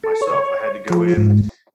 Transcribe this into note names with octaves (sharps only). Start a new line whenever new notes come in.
A4
C#5
F3
G#2